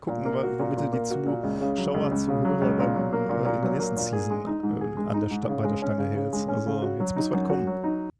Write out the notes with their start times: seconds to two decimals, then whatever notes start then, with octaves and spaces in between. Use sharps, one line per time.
0.08 A#2
0.25 A#3
0.43 F#4
0.59 A#2
0.76 A#2
0.92 A#3
1.10 F#4
1.26 A#2
1.43 C#2
1.61 C#3
1.78 F#3
1.94 C#2
2.11 C#2
2.28 C#3
2.45 F#3
2.61 C#2
2.79 A#2
2.96 F#3
3.13 A#3
3.29 A#2
3.45 A#2
3.63 F#3
3.79 A#3
3.96 A#2
4.13 G#4
4.31 G#3
4.47 D#4
4.63 G#2
4.81 G#4
4.97 G#3
5.14 D#4
5.31 G#2
5.48 C#3
5.64 G#3
5.82 C#4
5.98 C#3
6.15 C#3
6.33 G#3
6.48 C#4
6.66 C#3
6.82 F#4
7.00 F#3
7.16 D#4
7.33 F#2
7.49 F#4
7.67 F#3
7.84 D#4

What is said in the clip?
gucken, womit du die Zuschauer, Zuhörer beim, äh, in der nächsten Season äh, an der Sta bei der Stange hältst. Also jetzt muss was kommen.